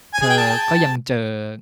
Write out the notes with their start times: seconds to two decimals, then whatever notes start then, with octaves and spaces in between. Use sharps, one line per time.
0.13 G#5
0.21 G#4
0.30 G5
0.38 A5